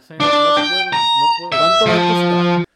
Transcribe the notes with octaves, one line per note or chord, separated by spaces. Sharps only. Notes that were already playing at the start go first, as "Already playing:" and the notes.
D4
G5
A#5
E5
F3